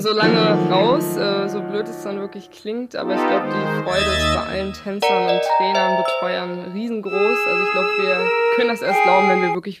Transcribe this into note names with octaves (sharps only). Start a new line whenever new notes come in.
D#3 F3 F#3 A3 A#3
B3 D#4 F4 G4 A4
D#3 G#3 C5
D#2 D#5 E5 E6 G#6 A6
A#4 D5 F#5 A#5 C#7
D5 D#5
G5 A#5
C5 E5
C5 E6
G#4 E6
A#4
G#4 G5 C7